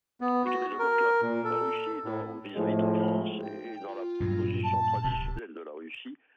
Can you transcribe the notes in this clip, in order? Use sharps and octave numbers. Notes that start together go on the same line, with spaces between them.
B3
F#4
A#4
A#2
A4
A2
A2 F3 G#3
G5
F4
G2 A#2 F#3
A5
D1 C3